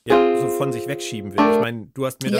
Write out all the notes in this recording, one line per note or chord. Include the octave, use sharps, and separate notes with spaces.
C4 F4 G#4
A3 D4 G4 A#4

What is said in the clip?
Ja, so von sich wegschieben will. Ich meine, du hast mir ja.